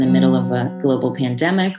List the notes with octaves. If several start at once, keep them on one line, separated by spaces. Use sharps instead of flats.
F#3 C4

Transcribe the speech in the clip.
the middle of a global pandemic